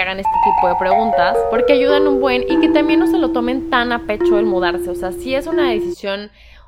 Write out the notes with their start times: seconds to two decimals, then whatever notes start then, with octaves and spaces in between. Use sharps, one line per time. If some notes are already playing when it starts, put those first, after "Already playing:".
0.25 A5
0.34 A#5
0.43 G5 A5
0.58 F#5 G#5
0.91 F5 G5
1.13 C#5
1.35 A#4
1.56 B4
1.89 G4
2.50 E4
2.55 D#4
2.89 E4
4.21 F4
5.52 F4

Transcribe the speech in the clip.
hagan este tipo de preguntas, porque ayudan un buen y que también no se lo tomen tan a pecho el mudarse. O sea, si es una decisión